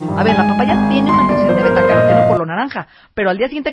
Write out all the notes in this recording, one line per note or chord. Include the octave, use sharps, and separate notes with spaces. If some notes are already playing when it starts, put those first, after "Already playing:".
Already playing: D#3 F3
G2
G#3 G#5
G#3
G#1 G#5
D#3
G1 C6
G1 D5
F3 C5
A#4
G2
C5
A#2 D#5
F3 F5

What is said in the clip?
A ver, la papaya tiene un antioxidante betacaroteno por lo naranja, pero al día siguiente